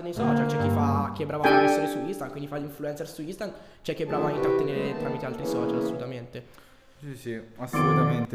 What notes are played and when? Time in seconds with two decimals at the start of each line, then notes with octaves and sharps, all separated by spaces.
0.14 D2 A#3
0.59 G2
1.44 D4 G4 A4 G5 G#5
4.07 F#2 D#3 F3 A3 G#4 A5
4.32 C3 E3 F#4 G4 B4 G5
4.70 F#3 G#3 A3 B3 C5
4.92 D#3 A#3 B3 A5
5.16 A#3 A4
5.38 C#3 E3 A#3 B3 C#4
7.73 F2 D#3 B3 D5 C6 D7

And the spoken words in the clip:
nei social. C'è chi, fa, chi è bravo a fare le storie su Instagram, quindi fa l'influencer su Instagram, c'è chi è bravo a intrattenere tramite altri social, assolutamente. Sì, sì, assolutamente.